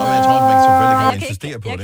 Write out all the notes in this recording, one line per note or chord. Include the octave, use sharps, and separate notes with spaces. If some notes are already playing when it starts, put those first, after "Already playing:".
Already playing: C4
C4